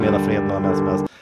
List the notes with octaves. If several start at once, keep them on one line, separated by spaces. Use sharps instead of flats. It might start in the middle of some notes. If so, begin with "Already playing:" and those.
Already playing: D#2 D3 G3
D#2 D3 G3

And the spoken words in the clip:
mena fred mellan vem som helst.